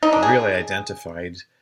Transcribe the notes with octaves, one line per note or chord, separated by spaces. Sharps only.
D#4
D4
G#4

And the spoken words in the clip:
have really identified,